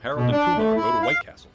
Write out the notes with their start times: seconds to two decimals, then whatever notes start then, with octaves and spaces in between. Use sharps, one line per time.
0.16 B2
0.31 D4
0.57 A3
0.76 E4
1.03 F5